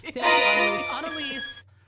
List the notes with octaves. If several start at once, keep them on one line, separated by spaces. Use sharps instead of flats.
F4 B4 D#5 A#5 A#6 D7
D6
G#6